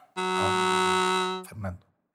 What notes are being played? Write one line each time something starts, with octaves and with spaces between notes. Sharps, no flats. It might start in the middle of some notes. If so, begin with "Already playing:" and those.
F#3